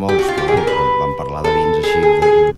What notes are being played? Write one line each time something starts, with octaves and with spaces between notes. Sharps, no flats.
G4
F#4
F4
G4
G#4
A#4
B4
A4
G#4
G#4
G#4